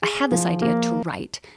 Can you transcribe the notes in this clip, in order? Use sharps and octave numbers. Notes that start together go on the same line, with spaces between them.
G#4
F3
A#3